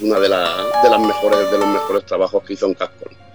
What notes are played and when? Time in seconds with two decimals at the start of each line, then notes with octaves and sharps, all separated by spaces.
0.17 D5
0.46 D5
0.74 G#5
1.04 D5
1.32 D5
1.61 A4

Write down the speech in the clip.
una de las mejores de los mejores trabajos que hizo en Capcom.